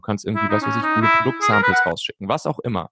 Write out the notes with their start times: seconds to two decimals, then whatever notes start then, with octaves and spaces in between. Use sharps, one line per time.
0.35 E4
0.49 D#4
0.61 C#4
0.83 D#4
1.01 E4
1.41 G#4
1.52 A#4
1.62 B4
1.72 F#5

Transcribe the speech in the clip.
kannst irgendwie, was weiß ich, coole Produktsamples rausschicken, was auch immer.